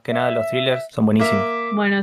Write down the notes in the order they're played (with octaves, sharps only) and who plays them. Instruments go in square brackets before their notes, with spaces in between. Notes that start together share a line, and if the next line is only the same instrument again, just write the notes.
[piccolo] E5
[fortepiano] A#3 E5 [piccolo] D6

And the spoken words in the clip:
que nada los thrillers son buenísimos. Bueno,